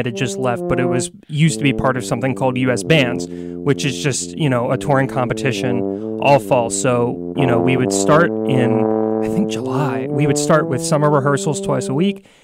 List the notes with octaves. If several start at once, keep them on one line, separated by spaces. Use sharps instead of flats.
G3
F3
A2
G2
F2
F2
F2
F2
G2
A2
G2
A2
G2
F2
F2
G2
A2
C3
D3
E3
G3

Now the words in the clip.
it had just left, but it was used to be part of something called US Bands, which is just, you know, a touring competition all fall. So, you know, we would start in I think July. We would start with summer rehearsals twice a week,